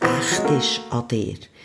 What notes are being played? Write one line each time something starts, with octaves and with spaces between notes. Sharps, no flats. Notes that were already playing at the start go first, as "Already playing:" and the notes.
A#1 E3 B3 C5
F#3 G#3
A3 A#3 F#4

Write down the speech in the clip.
echt ist an dir.